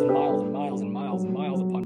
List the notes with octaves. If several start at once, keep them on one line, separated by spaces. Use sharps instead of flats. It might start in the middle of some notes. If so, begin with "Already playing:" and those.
Already playing: B3 D4 A4 B4
G4
G3 A4
G3
F#3
F#3